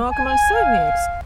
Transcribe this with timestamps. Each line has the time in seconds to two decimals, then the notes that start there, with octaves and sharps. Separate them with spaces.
0.10 G#5
0.52 F5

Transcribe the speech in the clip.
nākamais saimnieks.